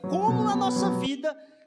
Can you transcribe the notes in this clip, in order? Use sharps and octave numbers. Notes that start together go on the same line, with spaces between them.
F#3
B2
B3
F#3